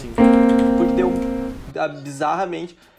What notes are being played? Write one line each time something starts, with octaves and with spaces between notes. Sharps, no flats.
A#3 C4